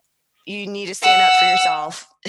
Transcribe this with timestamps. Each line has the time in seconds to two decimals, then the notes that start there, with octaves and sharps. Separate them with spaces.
1.02 F#5 E6